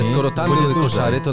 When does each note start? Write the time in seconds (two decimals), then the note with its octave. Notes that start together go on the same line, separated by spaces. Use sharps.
0.01 E3
0.46 F3
0.70 F3
0.92 E3